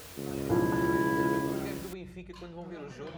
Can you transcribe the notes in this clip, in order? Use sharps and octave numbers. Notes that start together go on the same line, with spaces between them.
C#2
B1 F3 E4